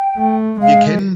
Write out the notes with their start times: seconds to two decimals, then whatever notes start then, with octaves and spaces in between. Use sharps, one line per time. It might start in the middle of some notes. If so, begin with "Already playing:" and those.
Already playing: G5
0.18 A3
0.61 G#3 F5